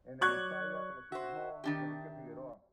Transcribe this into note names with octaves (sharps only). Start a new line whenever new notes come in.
F#3 C#5 D5 C#6 F#6 G#6
F#4 C5 E5
D#3 D4 G4